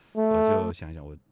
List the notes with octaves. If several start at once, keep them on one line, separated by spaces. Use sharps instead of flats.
A3